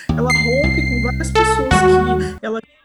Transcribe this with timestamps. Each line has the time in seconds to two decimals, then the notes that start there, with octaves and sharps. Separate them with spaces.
0.09 D#2
0.30 C7
0.63 C2
1.35 A4
1.71 D#2 G3 G#3 F#4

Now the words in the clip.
Ela rompe com várias pessoas que ela